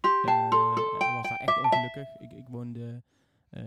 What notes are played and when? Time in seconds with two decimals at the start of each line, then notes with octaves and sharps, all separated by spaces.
0.04 G4 C6
0.28 G5 A5
0.52 A4 C6
0.77 A4
1.01 G5
1.24 G5
1.48 E5 D6
1.64 A5
1.72 E5